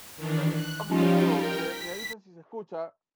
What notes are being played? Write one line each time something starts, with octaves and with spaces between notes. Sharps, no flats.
D#3 E3 D4
F#6
F3 G3 C#4 D#4 F4 G4
A#4 G5
B6